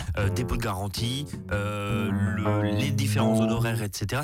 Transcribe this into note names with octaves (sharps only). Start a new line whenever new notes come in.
F2
F2
F#2
A2
G2
F#2
G#2
G#2
A2
A#2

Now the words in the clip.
euh, dépôt de garantie, le, les différents honoraires, etc.